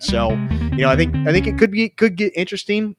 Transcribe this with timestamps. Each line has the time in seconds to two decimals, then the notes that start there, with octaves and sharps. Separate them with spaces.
0.08 C#2 G3
0.29 C3 G#3
0.50 D#2 A3
0.61 A#3
0.72 D3 C4
0.82 B3
0.93 D#2 B3
1.14 D3 C4
1.35 C#2 C#4